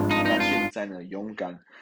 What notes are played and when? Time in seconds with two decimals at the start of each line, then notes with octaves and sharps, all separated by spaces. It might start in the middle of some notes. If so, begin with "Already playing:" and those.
Already playing: G#1 G2 F3 G#3 D4
0.11 D#4
0.26 D#4
0.40 F4